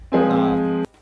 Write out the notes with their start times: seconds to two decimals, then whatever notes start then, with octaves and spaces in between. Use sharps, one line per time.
0.12 F3 G#3 C4 G#5